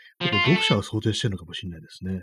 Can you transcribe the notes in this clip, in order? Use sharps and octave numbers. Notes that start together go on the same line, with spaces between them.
F3
F4
A3
A4